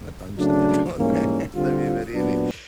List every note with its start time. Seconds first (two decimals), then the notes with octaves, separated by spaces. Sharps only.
0.37 C#3 F#3 A3 D4
0.95 G#2 E3 G3 A#3 C#4
1.55 D3 G3 C4 F4
2.14 A#2 F#3 B3 D4